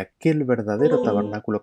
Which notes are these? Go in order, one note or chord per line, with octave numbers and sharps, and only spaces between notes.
B4
B3
C5
A4
G#3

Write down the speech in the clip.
aquel verdadero tabernáculo